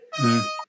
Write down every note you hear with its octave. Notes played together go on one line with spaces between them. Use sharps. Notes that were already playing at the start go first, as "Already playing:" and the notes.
D#5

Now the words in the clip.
Mm.